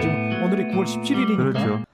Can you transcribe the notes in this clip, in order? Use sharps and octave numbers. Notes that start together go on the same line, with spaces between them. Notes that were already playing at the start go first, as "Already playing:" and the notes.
Already playing: A2 A3 B3
F#3
A#2
G3
A#2 G#3 A#3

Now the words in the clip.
지금 오늘이 9월 17일이니까. 그렇죠.